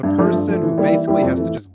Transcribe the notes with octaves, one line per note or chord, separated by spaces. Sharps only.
G2
F3 A3
G2
F3 A3
E3
G3 A#3 E4 G4
E3
G3 A#3 E4 G4
F2
E3 A3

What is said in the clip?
a person who basically has to just